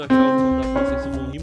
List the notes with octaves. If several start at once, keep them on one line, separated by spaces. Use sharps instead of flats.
C4
C#4